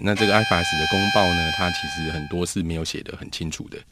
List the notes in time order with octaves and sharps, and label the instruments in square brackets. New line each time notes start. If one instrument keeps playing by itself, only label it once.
[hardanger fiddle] G5 G#5